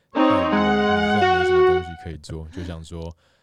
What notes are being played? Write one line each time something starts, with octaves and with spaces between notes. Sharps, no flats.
C4 D#4 C#5
G#3 F#5
F#4